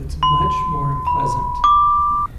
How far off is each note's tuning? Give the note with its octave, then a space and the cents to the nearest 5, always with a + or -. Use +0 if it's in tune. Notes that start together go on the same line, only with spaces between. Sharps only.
C6 -45
B5 -15
D6 +5